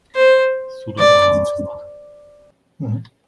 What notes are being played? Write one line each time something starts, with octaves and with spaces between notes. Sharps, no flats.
C5
D5